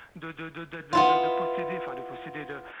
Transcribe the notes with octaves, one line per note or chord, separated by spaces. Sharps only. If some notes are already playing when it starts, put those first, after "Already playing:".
B3 E4 F4